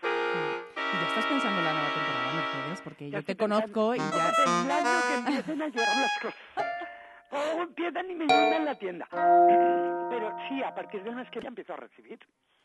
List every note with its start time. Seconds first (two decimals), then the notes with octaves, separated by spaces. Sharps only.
0.03 F3 C4 D4 G#4 A#4
0.77 C#4 E4 G4 A#4 D#5
3.98 D#3
4.12 E5
4.33 E5
4.45 F3
4.69 F4
4.84 B3
5.77 G#5
6.59 D5 F5
8.29 A3 A#4 F#5
9.12 F3 D#4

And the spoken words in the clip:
Mm. Y ya estás pensando en la nueva temporada, Mercedes, porque Ya yo te conozco y ya... temblando que empiecen a llegar las cosas. O empiezan y me inundan la tienda. Pero sí, a partir del mes que ya empiezo a recibir.